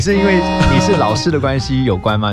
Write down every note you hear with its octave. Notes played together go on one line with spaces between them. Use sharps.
F#3 D#4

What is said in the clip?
是因为你是老师的关系有关吗？